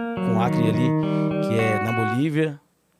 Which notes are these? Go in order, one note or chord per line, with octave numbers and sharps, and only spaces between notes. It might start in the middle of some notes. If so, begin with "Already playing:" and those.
Already playing: A#3
F#3
D#3
D#3
G3
G3
F#4
F#4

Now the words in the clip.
com o Acre ali, que é na Bolívia.